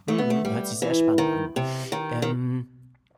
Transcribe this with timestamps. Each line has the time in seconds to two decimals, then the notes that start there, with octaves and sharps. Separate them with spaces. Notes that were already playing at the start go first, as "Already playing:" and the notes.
0.08 A3
0.18 B3
0.30 A3
0.45 G3
0.82 E3
1.18 D#3
1.56 C3
1.92 D#3
2.22 D#3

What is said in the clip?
Mh, hört sich sehr spannend an. Ähm